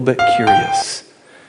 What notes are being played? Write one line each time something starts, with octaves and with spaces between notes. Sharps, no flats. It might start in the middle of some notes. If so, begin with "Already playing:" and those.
F5
G5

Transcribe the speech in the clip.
bit curious